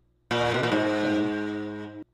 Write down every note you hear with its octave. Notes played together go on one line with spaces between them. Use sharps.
A#2
B2
A#2
G#2